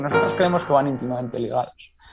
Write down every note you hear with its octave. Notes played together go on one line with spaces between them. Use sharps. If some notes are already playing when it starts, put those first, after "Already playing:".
G#1 A#4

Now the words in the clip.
nosotros creemos que van íntimamente ligados.